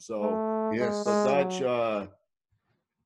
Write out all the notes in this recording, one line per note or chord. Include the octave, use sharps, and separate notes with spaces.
A3
G#3
G#3
F#3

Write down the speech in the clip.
So Yes. so Dutch uh